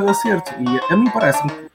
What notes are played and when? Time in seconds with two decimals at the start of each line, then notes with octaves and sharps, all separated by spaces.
0.08 A#5
0.25 F#3
0.47 C#3
0.66 F#4
0.82 C5
1.06 B2
1.20 E5
1.34 D4
1.48 D#3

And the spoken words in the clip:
de acerto. E a mim parece-me que,